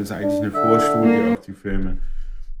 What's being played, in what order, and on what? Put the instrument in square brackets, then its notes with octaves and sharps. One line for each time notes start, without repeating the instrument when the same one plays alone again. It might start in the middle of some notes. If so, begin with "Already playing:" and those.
[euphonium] D4
[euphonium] D3 [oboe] E5
[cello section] A#3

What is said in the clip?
Das ist eigentlich eine Vorstudie auf die Filme äh,